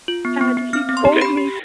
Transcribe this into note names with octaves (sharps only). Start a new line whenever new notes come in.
F4
B3
B3
B3
C4 F6
C4
C6
G4
G4 B5
G4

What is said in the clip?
and he told okay. me.